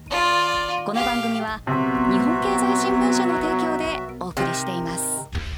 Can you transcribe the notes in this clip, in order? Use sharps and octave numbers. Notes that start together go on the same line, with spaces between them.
F4 D5
G4 F5
C3 F#3 B3 F#4 E5
C3 D#3